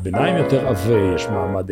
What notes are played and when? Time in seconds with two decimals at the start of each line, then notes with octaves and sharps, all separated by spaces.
0.13 A#2 G#3 C#4 F5
0.28 C#5
0.40 B4
0.94 A#4
1.33 G#4